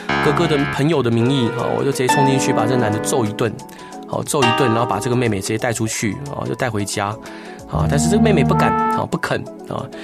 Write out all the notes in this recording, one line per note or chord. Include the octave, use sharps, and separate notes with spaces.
C#2
B3 A#4 B4
D3 G#3 B3 D4 A5
D#4 G4 G#4 A#5
D#2 D#3 A#3
A4